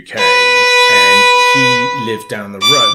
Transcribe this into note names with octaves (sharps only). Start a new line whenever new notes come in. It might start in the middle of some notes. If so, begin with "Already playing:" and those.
B4
D6